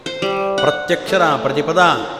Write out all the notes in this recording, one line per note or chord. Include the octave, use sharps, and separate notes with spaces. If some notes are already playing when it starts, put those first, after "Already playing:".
C5
G3
F#5
A3
A3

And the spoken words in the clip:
ಪ್ರತ್ಯಕ್ಷರ ಪ್ರತಿಪದ